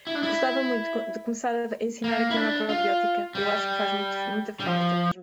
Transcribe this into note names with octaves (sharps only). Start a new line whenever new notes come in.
E4
D4
E4
A#3
E4
D4
F4
G3
G3
F3